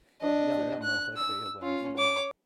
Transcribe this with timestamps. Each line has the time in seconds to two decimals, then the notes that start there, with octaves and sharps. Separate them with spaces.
0.22 D4 D#5
0.83 F#6
1.16 E6
1.62 C#4 F4
1.97 C#5 D6